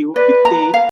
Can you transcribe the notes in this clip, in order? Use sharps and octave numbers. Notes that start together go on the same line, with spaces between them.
B4 D5
A#5
F5